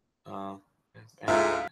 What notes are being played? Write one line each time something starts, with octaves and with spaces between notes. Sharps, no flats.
D2 G#2 E4 F4 E5